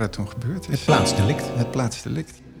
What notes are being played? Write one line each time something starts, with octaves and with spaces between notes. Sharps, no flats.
C3 D#3 F#3 A#3 C4 D4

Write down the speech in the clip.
het toen gebeurd is. Het plaatsdelict. Het plaatsdelict.